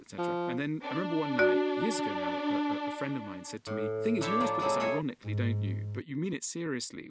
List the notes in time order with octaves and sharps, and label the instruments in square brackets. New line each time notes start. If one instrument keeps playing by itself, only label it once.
[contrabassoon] F3
[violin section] D4
[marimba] F#4 D5
[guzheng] A2
D4 E4 G4 C5 C#5 E5
F3 F#3 F4 D5
F3 F#3 G#3 C4 E4
G#4 A4 C#5 E5
[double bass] G#2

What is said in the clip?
etc. And then I remember one night years ago now, a, a friend of mine said to me, "The thing is, you always put this ironically, don't you? But you mean it seriously.